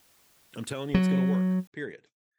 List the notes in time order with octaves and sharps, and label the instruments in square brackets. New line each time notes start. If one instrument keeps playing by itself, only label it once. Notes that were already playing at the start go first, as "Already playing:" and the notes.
[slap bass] F#3